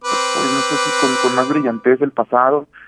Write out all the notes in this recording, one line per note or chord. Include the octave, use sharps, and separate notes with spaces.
C4 B4 D6